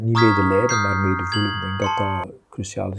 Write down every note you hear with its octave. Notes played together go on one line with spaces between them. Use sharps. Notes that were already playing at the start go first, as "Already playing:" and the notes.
A#5 C#6 D#6 F6 G#6 B6
D#6 F6 G6 C7
G#6 F#7
A5 C6 C#7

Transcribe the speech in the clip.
Niet medelijden, maar medevoelen. Ik denk dat dat cruciaal is.